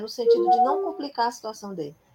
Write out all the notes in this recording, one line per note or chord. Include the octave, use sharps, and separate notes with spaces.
A#4
F4
F#5
F#5
G4